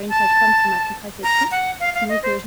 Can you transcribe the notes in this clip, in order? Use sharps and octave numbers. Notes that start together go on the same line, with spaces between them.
A5
A#5
F#5
F5
F5
D#5
C5